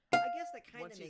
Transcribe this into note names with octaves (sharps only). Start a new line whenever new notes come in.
F5